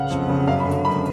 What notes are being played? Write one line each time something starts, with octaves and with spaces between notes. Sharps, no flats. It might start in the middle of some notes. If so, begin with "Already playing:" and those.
Already playing: C#3 F5 F#5
F2
C#3
F#2 F5
B5
D3
F#2 B5